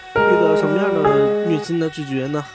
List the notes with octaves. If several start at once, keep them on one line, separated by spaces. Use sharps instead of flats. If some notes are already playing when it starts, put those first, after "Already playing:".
G#3 A#4
G3
G#3 G#4